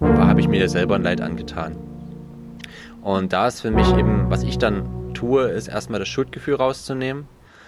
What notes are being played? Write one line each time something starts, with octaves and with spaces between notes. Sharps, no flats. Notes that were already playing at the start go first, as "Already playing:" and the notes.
D2 D3 F3 A#3
C2 B2 F#3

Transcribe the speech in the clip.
habe ich mir ja selber ein Leid angetan. Und da ist für mich eben, was ich dann tue, ist erstmal das Schuldgefühl rauszunehmen